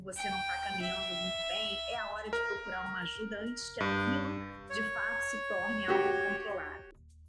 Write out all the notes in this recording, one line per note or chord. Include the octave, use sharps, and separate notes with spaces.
G5
E5
A#4
G2
C#5
F#4 G4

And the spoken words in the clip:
você não está caminhando muito bem, é a hora de procurar uma ajuda antes que aquilo de fato se torne algo incontrolável.